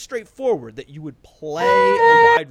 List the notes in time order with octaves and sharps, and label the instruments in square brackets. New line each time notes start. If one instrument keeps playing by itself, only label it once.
[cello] B4
A#4